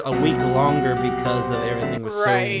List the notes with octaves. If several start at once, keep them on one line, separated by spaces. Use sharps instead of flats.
C2 B2 F#3 F#4
F#4
F#4
G4
C5
D5
D3 F#3 C4 E5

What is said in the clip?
a week longer because of everything was so Right, weird.